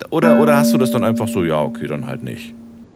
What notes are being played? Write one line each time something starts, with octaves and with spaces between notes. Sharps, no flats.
A#3 G4 D5 F#6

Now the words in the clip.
Oder, oder hast du das dann einfach so, ja, okay, dann halt nicht?